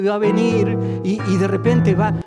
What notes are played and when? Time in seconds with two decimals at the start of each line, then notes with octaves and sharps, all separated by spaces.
0.22 F#3 B3 E4 G4 A#4 B4
0.51 A2
0.84 G#4
1.18 A2 C#4 D6 F6 G#6 A#6
1.64 D#1 E3 C#4 A6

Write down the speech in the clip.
va a venir y, de repente va,